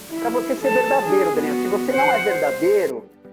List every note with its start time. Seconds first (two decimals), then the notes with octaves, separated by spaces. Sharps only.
0.11 E4
0.61 A4 A5
1.03 D4 G#4
1.34 B3 F#4
1.91 C5 F#5
2.29 C5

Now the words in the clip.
Para você ser verdadeiro, Daniel. Se você não é verdadeiro,